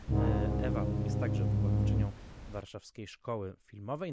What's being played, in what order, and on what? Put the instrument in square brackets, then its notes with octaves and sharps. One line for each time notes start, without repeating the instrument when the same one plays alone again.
[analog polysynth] C2 G#2